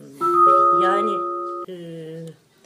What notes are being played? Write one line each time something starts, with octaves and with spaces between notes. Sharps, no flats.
F4 E6
D#6
G#4 C#5 E6
D#6
F4